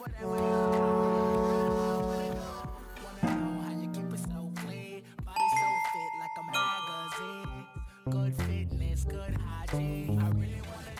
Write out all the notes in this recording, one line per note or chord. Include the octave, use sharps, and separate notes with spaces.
F#3 A3
F3 A#3 D#4 G5 A#5
A5 A#5
C7
D6 F6 D#7 G7
C3
F2
C2
G1
D3
G#2